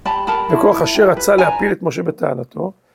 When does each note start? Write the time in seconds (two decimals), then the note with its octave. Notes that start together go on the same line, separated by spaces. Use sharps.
0.05 G4 A5 B5
0.27 A#4 A5 B5
0.50 E4
0.72 E4
0.95 G4
1.17 B4
1.38 D4 G#5 A#5